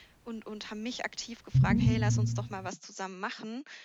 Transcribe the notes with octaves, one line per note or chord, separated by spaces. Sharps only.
C3
G3
A#3
B3
A#2